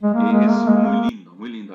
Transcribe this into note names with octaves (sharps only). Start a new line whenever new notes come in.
G#3
A#3
G#3
A#3
G#3
A#3